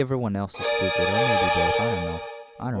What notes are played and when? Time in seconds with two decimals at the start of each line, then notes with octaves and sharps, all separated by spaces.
0.57 A#4 D5 G#5 D#6